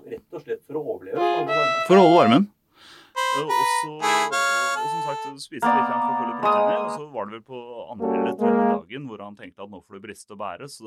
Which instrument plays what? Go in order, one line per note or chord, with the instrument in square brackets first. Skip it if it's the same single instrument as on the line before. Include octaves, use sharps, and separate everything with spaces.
[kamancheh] F4 G#4
E5
F5
[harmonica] C5 B5
B4 A#5
A3 E4 G#4
C#5 F5
A4
[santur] A#3 B3 D5
G#3 D#6
[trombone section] G3 A#3 C#4 F#4 A4
G#3 A#3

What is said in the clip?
Rett og slett for å overleve, for å holde varmen. For å holde varmen. Og, så, og, som sagt, spiste litt for å få litt proteiner. Og så var det vel på andre eller tredje dagen hvor han tenkte at nå får det briste og bære, så